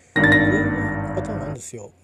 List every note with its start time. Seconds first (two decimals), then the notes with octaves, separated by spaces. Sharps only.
0.16 G#1 G2 D#3 A#6
0.24 A6
0.32 A#6